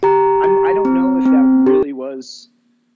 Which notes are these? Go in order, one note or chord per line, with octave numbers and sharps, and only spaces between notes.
G4 A#5
G4
C4
C4
G4